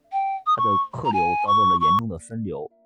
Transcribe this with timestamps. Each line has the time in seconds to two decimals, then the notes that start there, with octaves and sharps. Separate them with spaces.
0.12 G5
0.46 D#6
0.57 C#6
1.05 A#5
1.13 G#5
1.47 C#6
1.80 C#6